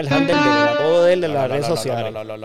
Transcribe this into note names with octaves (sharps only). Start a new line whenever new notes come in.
C#4
D4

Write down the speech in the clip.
El handle del, el apodo de él de No, las no, redes sociales.